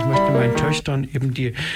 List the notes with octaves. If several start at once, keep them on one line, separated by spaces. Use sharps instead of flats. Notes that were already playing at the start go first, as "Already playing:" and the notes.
Already playing: E4
G3 B5
A#3
D#3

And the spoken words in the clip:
Ich möchte meinen Töchtern eben die,